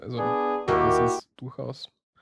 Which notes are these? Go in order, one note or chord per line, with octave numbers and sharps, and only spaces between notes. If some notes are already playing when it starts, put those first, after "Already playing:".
B3 D4 G#4
D#2 A#3 E4 F#4 G4